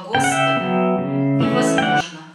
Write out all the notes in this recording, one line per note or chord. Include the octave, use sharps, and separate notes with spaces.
C#3 G5
F#5
E5 G5
F#3 B3
C#3
E3 A3 C#4
G5
D3 D5 F#5